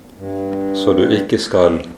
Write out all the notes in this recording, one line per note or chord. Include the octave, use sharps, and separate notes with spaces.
G2